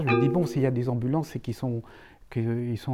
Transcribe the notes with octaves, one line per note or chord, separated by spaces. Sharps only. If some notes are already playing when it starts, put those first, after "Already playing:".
B3 F4 F#4 A#4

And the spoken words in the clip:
Je me dis, bon, s'il y a des ambulances, c'est qu'ils sont, sont